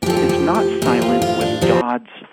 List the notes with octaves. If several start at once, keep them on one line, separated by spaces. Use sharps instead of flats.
A2 F3 G4 A4
G4
G4
G4
A2 F3 G4
F4
F4
D4
C3 F3 C4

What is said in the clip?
it's not silent with God's